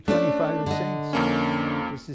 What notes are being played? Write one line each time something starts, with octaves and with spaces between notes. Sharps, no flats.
A3 C#4 D4 D5
D3 D#5
F2 A#3 C#4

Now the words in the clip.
25 of saints just to